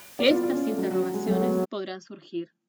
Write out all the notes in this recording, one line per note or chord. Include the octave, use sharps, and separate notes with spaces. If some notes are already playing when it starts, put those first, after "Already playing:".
D5
B3 F4
F4
C#4
A3
F#3
F#3
F#3
G#3
F#3 A3
B3